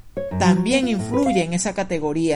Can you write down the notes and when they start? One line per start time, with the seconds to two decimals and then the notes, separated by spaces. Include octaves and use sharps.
0.17 C#5
0.31 F#2
0.44 F#3
0.56 F#3
0.71 B3
0.83 F4
0.99 A2
1.14 B4
1.26 F5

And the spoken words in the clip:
también influye en esa categoría.